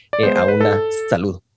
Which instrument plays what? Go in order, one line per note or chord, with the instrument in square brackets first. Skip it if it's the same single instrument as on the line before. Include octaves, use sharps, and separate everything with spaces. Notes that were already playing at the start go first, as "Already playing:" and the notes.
[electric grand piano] D5
G#3 B3 C5
C5
B4
G#2 A4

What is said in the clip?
eh, a una salud